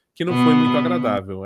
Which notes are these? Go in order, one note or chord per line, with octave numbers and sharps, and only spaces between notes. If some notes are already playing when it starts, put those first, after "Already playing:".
B2 B3